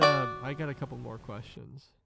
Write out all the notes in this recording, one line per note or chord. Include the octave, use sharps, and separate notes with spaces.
F#4 D5